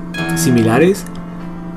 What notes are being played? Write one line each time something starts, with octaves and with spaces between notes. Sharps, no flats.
E2 G#5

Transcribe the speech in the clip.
similares,